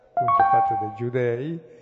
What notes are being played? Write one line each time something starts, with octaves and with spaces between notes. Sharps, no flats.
F5
C#6
G5